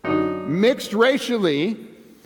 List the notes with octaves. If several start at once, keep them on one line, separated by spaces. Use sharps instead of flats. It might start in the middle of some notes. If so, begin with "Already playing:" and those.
F#2 D3 F#3 D#4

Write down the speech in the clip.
mixed racially,